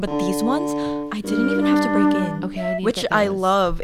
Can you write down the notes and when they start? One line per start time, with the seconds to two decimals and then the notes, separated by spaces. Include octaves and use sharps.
0.07 D3
1.24 G2 A#4
1.60 D4
2.56 E5